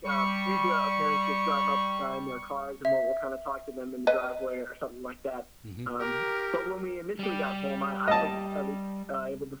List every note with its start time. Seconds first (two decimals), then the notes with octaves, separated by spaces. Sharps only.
0.05 G3 C#6
2.85 E5
4.07 B4 D#5
6.00 G4 A#4
7.19 G3 G4
8.08 D#5 A5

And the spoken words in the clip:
Um, usually our, parents just drive up uh, in their cars and we'll, we'll kind of talk to them in the driveway or something like that. Mm-hmm. Um, but when we initially got home, I, I was at least uh, able to